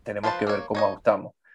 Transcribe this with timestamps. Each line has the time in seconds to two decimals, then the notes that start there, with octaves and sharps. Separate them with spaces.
0.23 F3 F4 B4 C5 A5
0.47 A#3 C#5
0.75 D#4 C#5 D#5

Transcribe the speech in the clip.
Tenemos que ver cómo ajustamos.